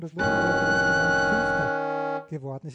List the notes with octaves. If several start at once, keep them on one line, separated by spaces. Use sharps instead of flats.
F1 A2 D#3 C#4 F#6